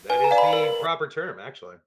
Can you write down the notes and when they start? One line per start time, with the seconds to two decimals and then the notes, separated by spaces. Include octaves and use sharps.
0.10 B4 G#5
0.24 A#5
0.31 D5 F5
0.38 B5
0.53 A#4